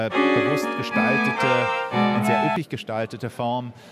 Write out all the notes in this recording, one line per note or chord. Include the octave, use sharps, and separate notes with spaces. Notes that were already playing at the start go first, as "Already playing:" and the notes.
C#4 D4 F#4 G#4 D5
A#3 D5 G#5
A3 B3 G#5 D6
A#4 C5 F5 G5 D6 E6
B2 G#3 F#4 D5 G#5 A5
E5 F#5 G#5 A5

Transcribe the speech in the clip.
bewusst gestaltete und sehr üppig gestaltete Form